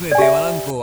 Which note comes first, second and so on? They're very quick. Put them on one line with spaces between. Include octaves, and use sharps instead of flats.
D5 G#5 G4 E5